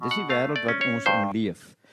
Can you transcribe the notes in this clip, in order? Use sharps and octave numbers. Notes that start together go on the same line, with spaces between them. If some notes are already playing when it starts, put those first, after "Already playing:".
Already playing: B2
F#5
A3 F5
D5
C#4
C#5
G2 C5